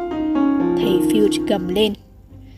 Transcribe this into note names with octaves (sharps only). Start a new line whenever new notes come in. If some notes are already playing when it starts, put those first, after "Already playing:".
Already playing: F4
D#4
C#4
F3
D#3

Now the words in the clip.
Thầy Filch gầm lên.